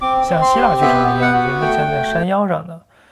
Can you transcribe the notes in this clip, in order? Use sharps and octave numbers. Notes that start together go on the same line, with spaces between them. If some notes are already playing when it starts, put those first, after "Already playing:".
C4 D6
C4
C6
G4
B3 E5
B3
F#5
F#4
A3 G5
A3